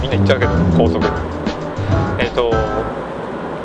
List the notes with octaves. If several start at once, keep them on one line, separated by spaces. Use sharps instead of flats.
G2
E2
F#2
E2
G2
G2
F#2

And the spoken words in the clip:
みんな言っちゃうけど高速えっ、ー、と